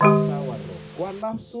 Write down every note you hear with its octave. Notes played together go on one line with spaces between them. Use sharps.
D#3 G#3 G4